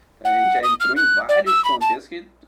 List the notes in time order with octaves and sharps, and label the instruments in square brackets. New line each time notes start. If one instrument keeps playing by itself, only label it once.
[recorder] F#5
D#6
F6
F#6
D5
E6
B5
A5